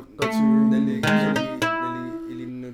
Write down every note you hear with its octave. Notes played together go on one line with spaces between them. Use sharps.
A3
D#3 G#3
D#4
E4